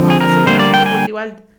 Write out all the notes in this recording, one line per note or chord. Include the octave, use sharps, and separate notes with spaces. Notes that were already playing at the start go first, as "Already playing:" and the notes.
Already playing: D3 F3 C4
G#4
A#4
D3 G3 A#3 C5
D5
G5
G#5